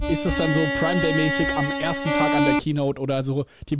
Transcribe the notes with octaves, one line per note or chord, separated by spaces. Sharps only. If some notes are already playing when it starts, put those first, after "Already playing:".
Already playing: D4
C#4
D4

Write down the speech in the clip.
Ist es dann so Prime Day-mäßig am ersten Tag an der Keynote oder so die